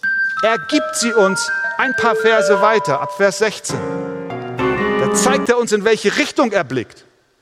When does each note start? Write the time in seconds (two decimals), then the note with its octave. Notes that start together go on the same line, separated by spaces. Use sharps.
0.03 G6
0.37 E6
0.72 D#5
1.03 F6
1.29 A#5
1.48 G6
1.64 E5
1.81 G6
1.98 A4
2.19 F6
2.36 D5
2.53 B5
3.69 G2 D3 F3 C#4 A#4
4.30 B2 F5
4.59 C#2 C4 D#4 F#4 G4 A4 D5 C7
4.78 G3 G#3 C4 D5 A#6
5.14 D#3 F#3 A3 C#4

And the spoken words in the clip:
Er gibt sie uns ein paar Verse weiter, ab Vers 16. Da zeigt er uns, in welche Richtung er blickt.